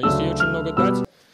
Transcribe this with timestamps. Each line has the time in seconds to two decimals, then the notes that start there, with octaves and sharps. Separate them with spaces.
0.03 D2 C#3 F#3 A3 D4 E6
0.40 F6
0.77 B2 G3 B3 E6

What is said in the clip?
Если ей очень много дать,